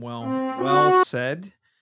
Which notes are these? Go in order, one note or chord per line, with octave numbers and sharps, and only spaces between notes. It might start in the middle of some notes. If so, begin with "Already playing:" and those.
C4
F#4